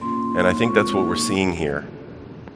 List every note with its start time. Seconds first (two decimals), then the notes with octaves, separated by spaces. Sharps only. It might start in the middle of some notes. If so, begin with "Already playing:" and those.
0.01 A#3 C#4 F4 C6
0.32 A#3 D#4
0.64 G#3 C4 F4 C#6
0.96 A#3 D#4